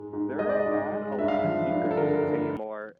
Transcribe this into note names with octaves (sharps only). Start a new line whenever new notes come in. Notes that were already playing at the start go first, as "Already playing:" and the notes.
Already playing: G#2 G#3
G#2
G#3 D#5
D5
D#5
G#2
G#3
G2 E5
F5
E5
F3
G2
A4
D3 A#4
G2